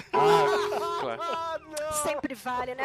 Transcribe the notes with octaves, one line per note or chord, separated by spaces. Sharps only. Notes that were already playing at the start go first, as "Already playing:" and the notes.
F#4 G#4 A5 B5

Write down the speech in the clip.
Ah, claro. Ah, não! Sempre vale, né?